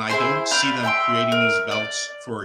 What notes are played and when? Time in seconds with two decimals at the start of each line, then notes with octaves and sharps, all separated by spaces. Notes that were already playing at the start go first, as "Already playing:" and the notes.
0.09 E4 G#4 C5 C6
0.51 D4 F5 B5 G6
0.83 E5 G5 A5 C6
1.32 A#4
1.71 D5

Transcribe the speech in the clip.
I don't see them creating these belts for